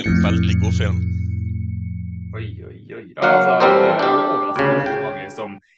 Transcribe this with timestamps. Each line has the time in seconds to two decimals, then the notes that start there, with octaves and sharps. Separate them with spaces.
0.04 F2 A2 C#7
3.22 F#3 A#3 F5 F#5
3.60 E3 G3 C4 A4 A#4 C5
3.99 D4 G4
4.56 D2 C#3
4.86 G5